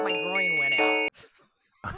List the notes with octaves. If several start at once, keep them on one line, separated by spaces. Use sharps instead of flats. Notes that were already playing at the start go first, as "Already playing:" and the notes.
Already playing: D#4 A4 C#5 F#5
F7
D#7
C#7
C#7
F7
D#4 A4 C#5 F#5 D#7